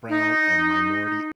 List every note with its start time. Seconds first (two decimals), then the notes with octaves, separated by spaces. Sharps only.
0.09 D#4